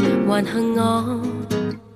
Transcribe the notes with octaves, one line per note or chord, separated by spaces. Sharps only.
A#3 C4 E4 F4 A#4 C5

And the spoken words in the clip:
还幸我